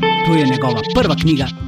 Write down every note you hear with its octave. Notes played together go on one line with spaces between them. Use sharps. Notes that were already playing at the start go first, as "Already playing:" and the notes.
A4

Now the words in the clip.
To je njegova prva knjiga,